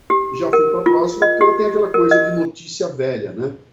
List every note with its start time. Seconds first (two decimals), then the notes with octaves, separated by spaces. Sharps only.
0.10 G4
0.53 A#4
0.86 F4
1.22 D#5
1.41 G4
1.94 A#4
2.11 D#5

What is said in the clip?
já fui para a próxima, porque ela tem aquela coisa de notícia velha, né?